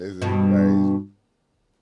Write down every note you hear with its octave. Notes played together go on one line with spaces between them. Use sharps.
G2 B2